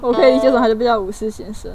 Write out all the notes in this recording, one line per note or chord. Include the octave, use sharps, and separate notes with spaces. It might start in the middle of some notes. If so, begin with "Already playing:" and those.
A3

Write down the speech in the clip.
我可以理解成他就不叫武士先生。